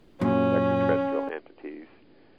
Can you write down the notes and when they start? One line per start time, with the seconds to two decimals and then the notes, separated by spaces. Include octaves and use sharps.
0.21 F#2 A#2 C#4